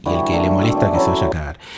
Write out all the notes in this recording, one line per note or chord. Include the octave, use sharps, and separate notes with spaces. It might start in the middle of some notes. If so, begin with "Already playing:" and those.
D3 E3 G3 F#4
G3 A3 A#3
G3 C4 F#4 A4
E3 D4
F#3 A3 C#4 E4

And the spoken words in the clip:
y el que le molesta que se vaya a cagar.